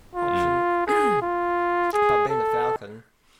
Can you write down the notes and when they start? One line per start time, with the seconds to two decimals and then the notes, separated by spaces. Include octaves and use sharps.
0.15 F4
0.87 G#4
1.22 F4
1.93 G#4
2.29 A4